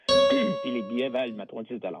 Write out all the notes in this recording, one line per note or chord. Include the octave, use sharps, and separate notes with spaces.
C#5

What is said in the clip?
Puis les billets valent, mettons, 10